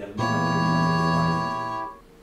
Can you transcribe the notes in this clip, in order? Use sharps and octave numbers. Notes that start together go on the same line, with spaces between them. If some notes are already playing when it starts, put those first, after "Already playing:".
E2 A#2 A#3 E4 G4 C#5